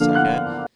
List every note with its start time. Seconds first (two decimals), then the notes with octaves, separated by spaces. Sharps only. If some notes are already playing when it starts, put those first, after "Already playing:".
Already playing: D3 F3 A#3 D4 F5 F6
0.15 F#5 F#6